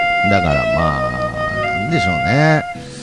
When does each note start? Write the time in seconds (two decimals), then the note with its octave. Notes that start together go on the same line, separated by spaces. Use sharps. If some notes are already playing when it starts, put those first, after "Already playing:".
Already playing: F5
0.49 E5
0.78 D#5
1.35 D#5
1.63 F5
1.91 F5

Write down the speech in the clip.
い。だからまあ、なんでしょうね。